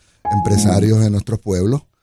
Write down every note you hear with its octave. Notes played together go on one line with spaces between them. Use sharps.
G#5
F3
G#2
F2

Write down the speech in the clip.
empresarios en nuestros pueblos.